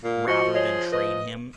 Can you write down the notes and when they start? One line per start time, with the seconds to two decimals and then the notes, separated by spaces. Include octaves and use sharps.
0.04 A#2 F5
0.27 F3 F#4 D#5 C#6
0.55 G#4 C#5 D#5
0.92 B4 D#5